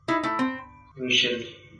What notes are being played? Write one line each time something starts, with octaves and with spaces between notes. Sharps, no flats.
D#4 E4
A3 E4
C4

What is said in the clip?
we should